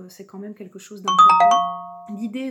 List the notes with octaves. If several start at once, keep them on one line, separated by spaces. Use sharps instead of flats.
C#6
D#6
A#5
F5
C#6